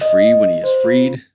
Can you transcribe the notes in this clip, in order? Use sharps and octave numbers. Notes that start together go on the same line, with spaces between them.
D#5
C5
F4